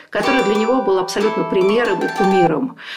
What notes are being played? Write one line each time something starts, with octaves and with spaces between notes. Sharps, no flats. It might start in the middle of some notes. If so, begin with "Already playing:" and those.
G4 B4 D5 C#6
D6
D6
E4 A4 D5
D6
C#6
A5
G5
A5
G4 D5 G5
A5
G5